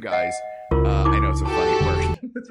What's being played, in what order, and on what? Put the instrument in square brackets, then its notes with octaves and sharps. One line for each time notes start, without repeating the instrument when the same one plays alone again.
[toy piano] D#5 F#5
[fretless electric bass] C#2 [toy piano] E4 F4 A#4
[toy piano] D#4 E4 D6
[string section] F#4 G4 A4 [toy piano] A5
[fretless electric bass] E1 D3